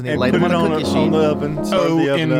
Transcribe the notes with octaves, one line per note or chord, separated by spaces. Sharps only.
F#2 F3 G#3 B3
F#2 F3 G#3 C#4
F3 G#3 D#4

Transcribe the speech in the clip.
and he And laid put them it on a on, cookie a- sheet. on the oven. Oh, the oven up.